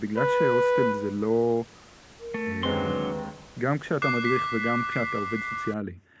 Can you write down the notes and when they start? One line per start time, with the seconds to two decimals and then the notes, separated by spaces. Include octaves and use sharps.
0.17 B4
2.20 A#4
2.34 A3
2.63 D#2 D3 F#3 G#3 C4 B4 C6
4.02 D6 F#6 C7 E7
4.25 B6 C7
4.92 C7